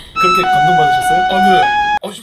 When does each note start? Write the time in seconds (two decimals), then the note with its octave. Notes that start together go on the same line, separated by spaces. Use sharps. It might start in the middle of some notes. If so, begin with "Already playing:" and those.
0.17 E6
0.47 F#5
1.06 F#5
1.34 F#5
1.63 G#5